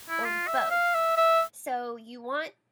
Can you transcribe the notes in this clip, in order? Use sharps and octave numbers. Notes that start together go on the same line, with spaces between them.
E4
F4
E5
F5
E5
E5